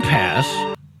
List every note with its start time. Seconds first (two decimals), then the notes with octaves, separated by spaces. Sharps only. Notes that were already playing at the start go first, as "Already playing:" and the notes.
Already playing: F#3 A#3 D4 A#5
0.42 D3 G3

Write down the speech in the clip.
pass